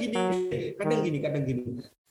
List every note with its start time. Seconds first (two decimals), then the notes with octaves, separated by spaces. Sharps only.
0.15 F#3
0.84 D#3